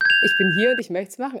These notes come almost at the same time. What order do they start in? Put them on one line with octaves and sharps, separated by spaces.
G6 G#6 F7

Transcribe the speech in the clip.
ich bin hier und ich möchte es machen.